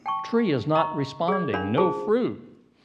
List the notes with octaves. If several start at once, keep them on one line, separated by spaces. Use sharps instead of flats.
G5 A5 C#6
D#5 A#5 C#6
G#4 D5
C#4 D4 A#4 D5 F5 B5
F4 G#4 C5 A5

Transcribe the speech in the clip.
Tree is not responding, no fruit.